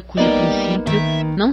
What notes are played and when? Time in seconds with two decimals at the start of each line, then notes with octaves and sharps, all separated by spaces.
0.18 G3 A#3 B3 D#4 D5
0.87 D#3 E5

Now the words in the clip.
cujo princípio não